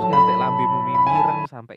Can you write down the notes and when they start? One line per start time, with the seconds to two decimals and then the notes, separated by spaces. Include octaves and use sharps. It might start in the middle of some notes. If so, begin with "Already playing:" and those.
Already playing: A2 F#3 A3 A5
0.13 B5
0.94 B5
1.07 G#5
1.15 A5